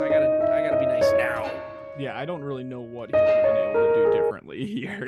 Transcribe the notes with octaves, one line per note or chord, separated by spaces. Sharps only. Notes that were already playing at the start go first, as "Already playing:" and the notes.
Already playing: D#4 C#5
D#5
E5
D#5
C#5
D#5
C#5
A#4
G#4